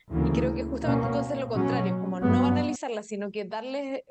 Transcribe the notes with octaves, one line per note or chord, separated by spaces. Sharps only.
D2 C#3 E3 A#3
B2 A#3 C#4
B2 F#3 C#4
G2 F#3 B3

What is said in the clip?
y creo que justamente tú haces lo contrario, es como no banalizarlas, sino que darles